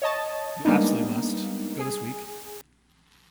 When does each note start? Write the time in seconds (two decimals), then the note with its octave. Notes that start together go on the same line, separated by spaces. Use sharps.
0.02 C#5 D#5 A5
0.65 G3 G#3 A#3 B3 D4 D#4
1.79 G#4